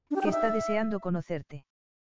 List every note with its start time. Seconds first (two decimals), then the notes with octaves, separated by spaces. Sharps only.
0.11 D4
0.16 G4
0.21 G5
0.26 D#4
0.31 E5